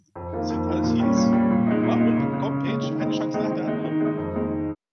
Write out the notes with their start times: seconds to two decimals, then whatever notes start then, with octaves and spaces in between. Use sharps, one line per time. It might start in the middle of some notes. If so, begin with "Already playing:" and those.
0.16 F2
0.33 D#3 A#3 F4
0.50 F2
0.66 D#3 A#3 F4
0.84 A#2
1.00 G3 C#4
1.17 A#2
1.33 G3 C#4
1.51 A#2
1.67 G#3 D#4
1.83 A#2
2.00 G#3 D#4
2.17 C#3
2.33 G#3
2.38 C#4
2.51 C#3
2.68 G#3 C#4
2.83 D#3
3.01 G#3 C4 D#4
3.17 D#3
3.34 G#3 C4 D#4
3.51 D#3
3.68 G#3 D#4
3.84 D#3
4.01 G#3 D#4
4.18 F2
4.35 D#3 G#3 D#4